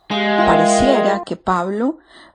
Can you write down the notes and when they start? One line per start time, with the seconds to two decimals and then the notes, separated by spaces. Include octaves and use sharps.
0.11 G#3 G4 F5
0.38 F4 A#4 E5 G5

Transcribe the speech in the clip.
Pareciera que Pablo